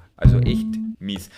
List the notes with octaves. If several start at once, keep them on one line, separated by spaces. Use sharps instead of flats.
B2
A3